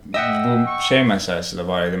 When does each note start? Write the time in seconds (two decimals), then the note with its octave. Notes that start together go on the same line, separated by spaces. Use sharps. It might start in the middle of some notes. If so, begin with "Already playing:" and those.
0.14 D#5 E5 F#5 G5 E6
0.67 C#6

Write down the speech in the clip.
bu şey məsələsi də var idi.